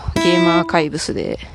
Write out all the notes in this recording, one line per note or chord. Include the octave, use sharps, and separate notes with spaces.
E4